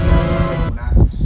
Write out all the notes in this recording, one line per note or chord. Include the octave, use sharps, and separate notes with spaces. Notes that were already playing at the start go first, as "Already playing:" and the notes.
Already playing: F2 C#3 E3
B4
C5
E3 B4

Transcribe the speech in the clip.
y a la misma vez una,